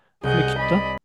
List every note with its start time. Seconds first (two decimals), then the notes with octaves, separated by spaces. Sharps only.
0.23 C2 G#4 D#5 F#5 G6
0.59 D5 D#5 G#5 B5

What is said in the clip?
flykte,